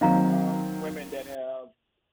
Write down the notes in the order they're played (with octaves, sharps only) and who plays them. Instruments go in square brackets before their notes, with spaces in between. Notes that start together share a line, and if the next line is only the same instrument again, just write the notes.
[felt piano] D#3 F#3 C4 [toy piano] D#5 F5 A#5